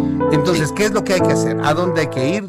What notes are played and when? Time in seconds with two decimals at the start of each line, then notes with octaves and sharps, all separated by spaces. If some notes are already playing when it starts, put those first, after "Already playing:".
Already playing: F2 D3 A3
0.20 B4
0.27 A4
0.34 B4
1.19 A2 E3 A3 A4
1.85 B4
2.17 C5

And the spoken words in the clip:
Entonces, ¿qué es lo que hay que hacer? ¿A dónde hay que ir?